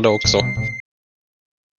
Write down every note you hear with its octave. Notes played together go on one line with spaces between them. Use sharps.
C7
F#2 A2
C3
G2 B2
A2 C3